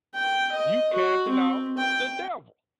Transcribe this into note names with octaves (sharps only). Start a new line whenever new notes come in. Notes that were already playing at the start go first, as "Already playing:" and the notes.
G5
D#5
F#4
C4
G5